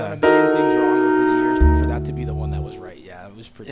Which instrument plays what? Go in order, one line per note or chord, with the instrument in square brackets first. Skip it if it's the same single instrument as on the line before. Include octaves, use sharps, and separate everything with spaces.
[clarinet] D#4 [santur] E4 F#4 A4 [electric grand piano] A#4 D#5 A#5
[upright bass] D2